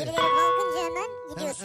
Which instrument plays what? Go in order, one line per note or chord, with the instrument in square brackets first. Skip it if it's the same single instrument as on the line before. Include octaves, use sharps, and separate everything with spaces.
[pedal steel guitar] B4 C#6